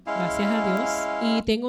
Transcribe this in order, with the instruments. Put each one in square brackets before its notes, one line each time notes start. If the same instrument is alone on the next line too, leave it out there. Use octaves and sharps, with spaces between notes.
[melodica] G#3 C#4 E4 F5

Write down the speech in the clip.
gracias a Dios, y tengo